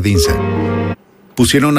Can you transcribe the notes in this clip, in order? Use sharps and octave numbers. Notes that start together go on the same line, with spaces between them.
G#4
G2 F3 A#3 G4
G4
D#4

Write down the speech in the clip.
Dinsa. Pusieron